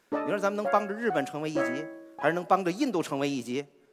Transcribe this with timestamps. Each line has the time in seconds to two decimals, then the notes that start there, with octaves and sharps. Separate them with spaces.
0.12 D4 A4 D5 D#5 A5
0.65 C#5 F5
1.10 F#5
1.55 E4 C#5 D#5 E5
2.19 G#5 B5